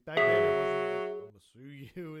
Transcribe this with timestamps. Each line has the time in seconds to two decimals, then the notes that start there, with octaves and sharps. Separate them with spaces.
0.17 F#3 G#4 E5